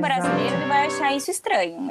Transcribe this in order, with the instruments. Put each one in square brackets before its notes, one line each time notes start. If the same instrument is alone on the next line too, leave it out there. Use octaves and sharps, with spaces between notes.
[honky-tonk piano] G2 C3 [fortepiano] B3 C4 D4 [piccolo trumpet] C#5